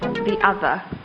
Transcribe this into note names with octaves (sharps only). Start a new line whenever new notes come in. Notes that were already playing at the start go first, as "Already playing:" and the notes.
D3 F3 G#3 B3 B4
A#4
A4
G#4